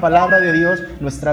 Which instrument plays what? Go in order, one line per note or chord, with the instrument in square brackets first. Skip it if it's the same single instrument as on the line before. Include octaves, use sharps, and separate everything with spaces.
[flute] F5
C6
G#6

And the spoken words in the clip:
palabra de Dios, nuestra